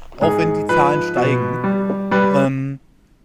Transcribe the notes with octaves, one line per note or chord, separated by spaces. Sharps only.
G#2 G#4
F3 B4
B2
G3
G3 B4